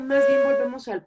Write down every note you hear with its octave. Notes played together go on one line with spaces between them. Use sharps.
C#5